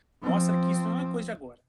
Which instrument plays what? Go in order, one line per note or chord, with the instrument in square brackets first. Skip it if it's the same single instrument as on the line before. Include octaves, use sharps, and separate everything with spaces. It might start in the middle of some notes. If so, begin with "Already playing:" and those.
[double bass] F3 C4